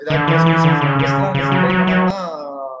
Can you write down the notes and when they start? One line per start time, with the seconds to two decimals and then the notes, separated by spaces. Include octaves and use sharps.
0.10 D3
0.28 E3
0.46 E3
0.64 D3
0.81 C#3
0.99 C#3
1.34 C#3
1.52 F#3
1.70 F#3
1.87 F#3